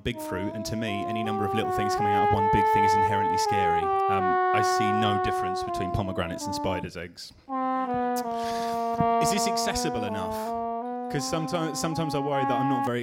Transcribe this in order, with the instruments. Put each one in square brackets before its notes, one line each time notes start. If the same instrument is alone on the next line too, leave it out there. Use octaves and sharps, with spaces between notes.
[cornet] D#4
E4
F4
G4
F#4
G#4
A4
A4
G#4
G4
F#4
F4
E4
D4
C4
B3
A#3
A#3
A#3
B3
A3
A#3
B3
C4
C#4
C#4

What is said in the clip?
big fruit. And to me, any number of little things coming out of one big thing is inherently scary. Um, I see no difference between pomegranates and spiders' eggs. Is this accessible enough? Because sometimes, sometimes I worry that I'm not very